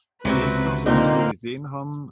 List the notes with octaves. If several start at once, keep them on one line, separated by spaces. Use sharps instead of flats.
C#2 C3 F#3 C4 B4
A#2 D3 A#3 C4 D#4 C5